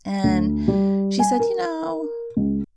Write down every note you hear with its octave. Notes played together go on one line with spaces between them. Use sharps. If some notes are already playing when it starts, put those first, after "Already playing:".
D2
G3
G#5
A#4
C#2